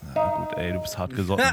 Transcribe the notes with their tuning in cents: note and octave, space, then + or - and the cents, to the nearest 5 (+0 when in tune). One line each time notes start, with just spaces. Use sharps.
D#4 +0 E5 +45